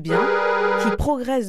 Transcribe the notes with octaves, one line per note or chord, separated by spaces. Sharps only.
G3 G#4 A#4 B4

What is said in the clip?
bien, qui progresse